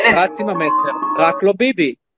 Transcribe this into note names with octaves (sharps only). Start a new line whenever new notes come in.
D#4 G#5
A#4 G#5
C#5 A#5
D#4 C#6
D#4 C6
D#6
D#4 A#5
D#4 C#6
C#5 D#6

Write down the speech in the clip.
רץ עם המסר, רק לא ביבי.